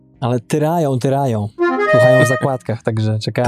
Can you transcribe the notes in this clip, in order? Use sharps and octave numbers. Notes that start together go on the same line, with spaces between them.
F4
C4
G#4
D#5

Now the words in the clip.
Ale tyrają, tyrają. Słuchają w zakładkach, także czekają.